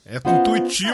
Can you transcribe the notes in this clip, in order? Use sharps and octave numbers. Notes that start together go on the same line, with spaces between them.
B3 C#4 F4 C5 D#5 F#5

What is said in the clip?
É intuitivo.